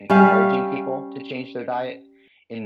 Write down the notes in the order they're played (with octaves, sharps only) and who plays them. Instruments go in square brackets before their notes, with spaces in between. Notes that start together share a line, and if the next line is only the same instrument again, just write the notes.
[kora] G3 C#4 E5 F5